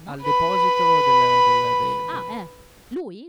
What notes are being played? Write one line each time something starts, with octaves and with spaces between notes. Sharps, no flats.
B4 B5